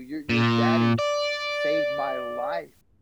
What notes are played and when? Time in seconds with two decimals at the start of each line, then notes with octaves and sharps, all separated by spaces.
0.29 A#2
0.99 D5